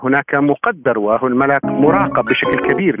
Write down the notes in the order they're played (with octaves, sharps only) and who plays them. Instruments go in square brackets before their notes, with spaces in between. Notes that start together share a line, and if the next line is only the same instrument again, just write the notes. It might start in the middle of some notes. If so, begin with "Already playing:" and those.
[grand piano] C#3 G#3 E4
C#2 C3 C#4 D5
C#6
F6 F#6 A6 C#7 D#7 F#7
C#4 F#4 B4 C6 G7
B3 F4 F#4 G#4 A4